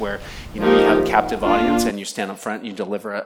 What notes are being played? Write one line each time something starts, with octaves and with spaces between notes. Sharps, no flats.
F3 A#3 D#4 G4 A#4
A#3 D4 F4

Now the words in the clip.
where you know you have a captive audience and you stand up front, and you deliver